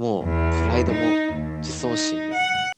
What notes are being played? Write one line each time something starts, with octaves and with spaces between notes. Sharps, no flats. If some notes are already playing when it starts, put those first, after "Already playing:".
E2
D#4
D#2
D#4
F#5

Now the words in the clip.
もうプライドも自尊心も